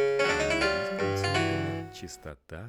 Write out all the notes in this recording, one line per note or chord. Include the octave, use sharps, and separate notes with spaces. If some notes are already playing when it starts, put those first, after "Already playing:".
Already playing: C#3
C#4
F#3 D4
D#4
E4
G3 F4
G2
F4
E3 F#4